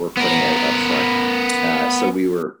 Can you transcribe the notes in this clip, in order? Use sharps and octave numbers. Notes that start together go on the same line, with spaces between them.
B3 A#4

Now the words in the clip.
we're putting out up front. so we were